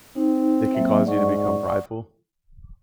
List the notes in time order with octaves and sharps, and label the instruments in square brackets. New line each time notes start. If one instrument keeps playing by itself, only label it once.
[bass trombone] C4 [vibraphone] D#4
[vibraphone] F#3 A#3 E5
[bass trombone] G#2 [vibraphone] D5 F#5 C#6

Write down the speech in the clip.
it can cause you to become prideful